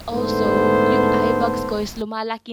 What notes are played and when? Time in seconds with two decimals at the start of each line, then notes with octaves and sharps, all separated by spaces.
0.12 G#2 D3 A3 B3 A4 C5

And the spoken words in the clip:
also, yung eye bags ko is lumalaki